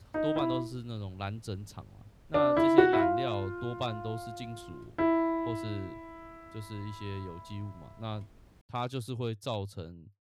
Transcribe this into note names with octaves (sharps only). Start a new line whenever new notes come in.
D#4
E4
D4
E4
F#4
E4
F4
E4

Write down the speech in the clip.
多半都是那种染整厂嘛，那这些染料多半都是金属或是就是一些有机物嘛，那它就是会造成